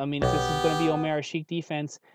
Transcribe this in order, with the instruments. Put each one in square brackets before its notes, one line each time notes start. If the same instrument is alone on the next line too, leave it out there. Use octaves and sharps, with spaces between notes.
[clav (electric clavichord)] B1 [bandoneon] B3 [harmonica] G4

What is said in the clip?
I mean, if this is going to be Omer Asik defense,